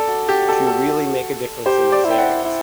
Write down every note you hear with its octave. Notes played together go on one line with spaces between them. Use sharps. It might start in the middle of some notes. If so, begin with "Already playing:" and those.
Already playing: A4 D5
F#4
G4
A4
A4
G4 C5
D5
E4
G5
F#5
E4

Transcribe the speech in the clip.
to really make a difference in these areas?